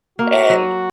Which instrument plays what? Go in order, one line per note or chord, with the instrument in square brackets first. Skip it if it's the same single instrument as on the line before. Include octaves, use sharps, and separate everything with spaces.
[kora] A#3 [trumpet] F#4
[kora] F#3